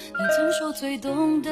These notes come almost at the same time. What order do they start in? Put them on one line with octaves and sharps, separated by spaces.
F6 E5 G6 D#5